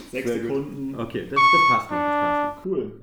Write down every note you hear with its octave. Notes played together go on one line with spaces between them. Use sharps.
C#6
D4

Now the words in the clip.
Sechs Sekunden. Okay, das, das passt noch, das passt noch. Cool.